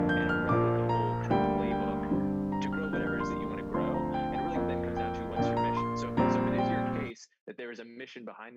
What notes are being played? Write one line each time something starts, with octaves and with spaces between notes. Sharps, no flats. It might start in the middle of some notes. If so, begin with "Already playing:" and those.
Already playing: G1 F2 D3 F3 A#3
G6
F6
A#1 A#2 F3 A#3 D6
A#5
D2 D3 G3 A#3 G5
G5
G2 D3 G3 C4
A#5
F6
F6
F2 D3 G3 A#3 G6
F6
C6
D2 D3 F3 C4 C6
A#5
G5
G5
F2 F3 A#3
G5
A#1 A#2 A#3 G5
A#5
C6
A#1 A#2 G3 C4 A#5
G5